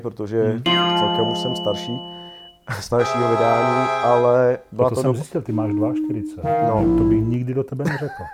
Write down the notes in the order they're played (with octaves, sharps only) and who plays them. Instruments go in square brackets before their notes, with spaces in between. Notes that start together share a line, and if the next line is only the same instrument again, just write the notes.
[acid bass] F3 [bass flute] G#3 [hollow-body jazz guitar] F4 [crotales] F#7
[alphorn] C3 [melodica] G#4 E5 G5
[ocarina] D#4
[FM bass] D#3 [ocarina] F5
[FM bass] A#1 [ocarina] E4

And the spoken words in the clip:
protože hmm. celkem už jsem starší staršího vydání, ale byla to, to jsem do... zjistil, ty máš 42, no. to bych nikdy do tebe neřekl.